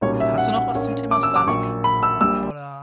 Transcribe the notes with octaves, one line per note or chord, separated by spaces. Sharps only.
B1 A#2 G3 C#4 C#5
E5
F#5
F#5
A#1 A#2 A#3 C#4
D6
E6
D6
A#1 A#2 F#3 C#6
B5
E6
A#1 A#2 G3 E6